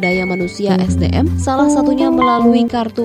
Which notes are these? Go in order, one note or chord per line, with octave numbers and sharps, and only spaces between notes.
C#7
F#3
F2
D4
E4
C6
A#3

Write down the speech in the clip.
daya manusia SDM, salah satunya melalui kartu